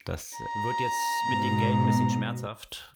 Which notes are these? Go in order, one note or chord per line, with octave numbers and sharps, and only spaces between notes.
A#5
G#2 B2